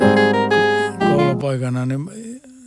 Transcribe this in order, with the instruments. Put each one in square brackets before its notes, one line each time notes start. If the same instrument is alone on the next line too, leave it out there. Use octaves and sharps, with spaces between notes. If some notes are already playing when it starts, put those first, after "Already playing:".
[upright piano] G#2 G3 C4 [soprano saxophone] G#4
[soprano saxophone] G#4
A#4
G#4
[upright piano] A#1 A#2 F3 G#3 [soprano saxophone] G4
[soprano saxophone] F4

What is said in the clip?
koulupoikana niin